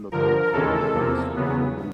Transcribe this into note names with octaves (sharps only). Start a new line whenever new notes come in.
G2 D3 F3 A#4
D#2 C#3 E3 G#3 C#4 A4
E2 C3 F3 A#3
E2 C#3 F#3 B3